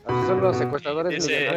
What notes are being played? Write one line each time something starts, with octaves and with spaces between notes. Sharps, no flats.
B2 B5
B2
B2
B2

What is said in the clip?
Así son los secuestradores Dice- millonarios.